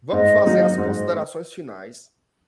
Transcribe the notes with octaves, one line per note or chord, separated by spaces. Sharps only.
G#2 D#5
D#3 F#3 A#3 D#4
G#2